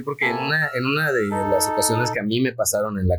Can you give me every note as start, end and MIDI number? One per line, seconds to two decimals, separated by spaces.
0.22 0.49 48
0.22 0.49 58
0.22 0.49 69
0.22 0.49 80
0.22 0.49 83
0.62 1.29 88
0.62 1.29 89
1.31 2.13 63
1.31 2.13 69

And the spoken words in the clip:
Porque en una, en una de las ocasiones que a mí me pasaron en la